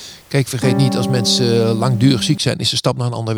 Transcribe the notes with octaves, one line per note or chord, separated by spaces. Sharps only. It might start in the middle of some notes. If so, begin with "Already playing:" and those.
G3 C#4